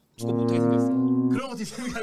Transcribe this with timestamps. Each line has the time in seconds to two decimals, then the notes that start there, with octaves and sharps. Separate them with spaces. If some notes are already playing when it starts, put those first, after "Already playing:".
0.20 A#2 C4
0.56 C4
0.91 B2 C4